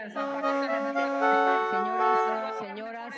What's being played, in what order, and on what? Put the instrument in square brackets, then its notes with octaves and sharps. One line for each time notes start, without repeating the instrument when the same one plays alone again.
[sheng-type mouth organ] C#4 D#5
C#4 D#5
C#4 E5
C#4 F5
A4 F#5
F#4
F#4
A4
A3